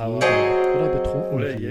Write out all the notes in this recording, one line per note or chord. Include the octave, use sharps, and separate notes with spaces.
F#3 C4 G#4 D#5